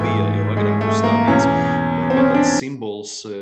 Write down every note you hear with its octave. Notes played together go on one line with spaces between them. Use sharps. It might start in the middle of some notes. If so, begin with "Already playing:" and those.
Already playing: G#2 E3 A3
G#3
A3
A#3
E2 B2 C#4
C4
C#4
D4